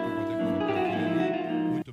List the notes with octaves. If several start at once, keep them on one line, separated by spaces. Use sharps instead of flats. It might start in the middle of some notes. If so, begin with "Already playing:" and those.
Already playing: B2 F#3 A#3 D4 E4
B2 F#3 A#3 D4
G#4
G4
F#4
F4
G#2 F3 A#3 D#4 E4
E4
F#4
F4
G#2 F3 A#3 D#4